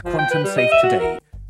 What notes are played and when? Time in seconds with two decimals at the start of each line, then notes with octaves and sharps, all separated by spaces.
0.05 F3
0.19 G5
0.31 B4
0.44 G3
0.58 D#5
0.71 E5
0.83 F#4
1.00 A#4